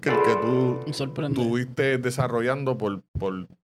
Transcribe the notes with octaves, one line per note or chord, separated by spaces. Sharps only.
F4 G#4 A4 B4 D5 F#5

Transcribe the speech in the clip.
que el que tú tuviste desarrollando por, por